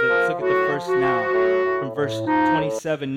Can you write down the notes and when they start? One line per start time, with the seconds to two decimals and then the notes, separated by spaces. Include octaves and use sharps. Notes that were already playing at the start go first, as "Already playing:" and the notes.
Already playing: A#4
0.08 F3
0.39 A2 F#4
0.70 F3
0.86 F#4
1.02 F3
1.33 A2
1.64 A2
1.96 A2
2.26 F3 D#4
2.58 A2